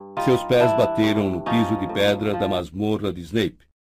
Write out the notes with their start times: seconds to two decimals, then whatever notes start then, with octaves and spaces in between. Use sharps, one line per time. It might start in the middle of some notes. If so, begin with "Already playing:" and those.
Already playing: G2
0.17 G3 D#4 F4
0.60 E3 D4 E4
1.03 G2
1.46 F3 C#4 D#4
1.89 A2
2.34 F3